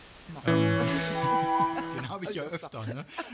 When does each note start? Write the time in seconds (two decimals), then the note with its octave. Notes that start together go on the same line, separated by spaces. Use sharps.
0.47 E3 C#4
1.14 G5 B5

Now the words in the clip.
Ähm, den habe ich ja öfter, ne?